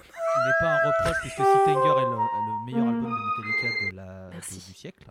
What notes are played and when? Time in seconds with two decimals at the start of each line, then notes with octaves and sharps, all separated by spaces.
0.19 E5
1.39 G4
1.75 C5
2.18 A#5
2.73 A#3
3.08 D#6
3.46 C7